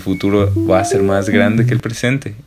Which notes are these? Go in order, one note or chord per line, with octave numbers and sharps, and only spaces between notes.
C#7
G2
E4
F5
G4
C#5
A#3
B2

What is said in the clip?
futuro va a ser más grande que el presente.